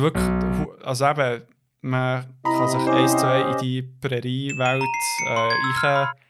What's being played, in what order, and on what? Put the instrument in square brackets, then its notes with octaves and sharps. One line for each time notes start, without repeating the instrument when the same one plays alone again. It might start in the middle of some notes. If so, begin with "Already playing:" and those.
[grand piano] B1
[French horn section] C3 E4 [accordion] D#5 [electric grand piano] A#5 B5
[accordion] C#4 G4 D#5 [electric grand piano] C5
[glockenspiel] E7
D#7
A#5
C7
C#7
C6
G#6
E6
F6
B5